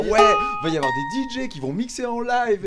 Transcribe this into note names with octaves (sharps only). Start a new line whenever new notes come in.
G#4
A#5